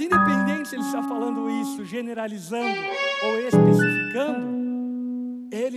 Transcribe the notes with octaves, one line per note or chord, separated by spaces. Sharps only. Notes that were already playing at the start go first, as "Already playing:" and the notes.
G3 D#6 G#6
C#4
G4
C#5
B2 E3 G3 D4 G#4
F#6 A6 E7
B3